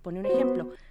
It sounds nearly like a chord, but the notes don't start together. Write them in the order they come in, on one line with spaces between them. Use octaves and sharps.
C5 F#4 B3